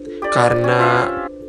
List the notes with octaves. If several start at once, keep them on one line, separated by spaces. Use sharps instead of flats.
G4 D5
C#4
F4 E5 F5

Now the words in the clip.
Karena